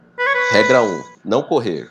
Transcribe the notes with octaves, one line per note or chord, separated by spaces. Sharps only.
B4
C#5
B4